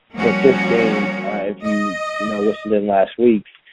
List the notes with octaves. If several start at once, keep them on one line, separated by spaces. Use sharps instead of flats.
F3 G3 A#3 C#4 F#4 C#5
D#5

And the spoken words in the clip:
but this game, uh, if you you know listened in last week,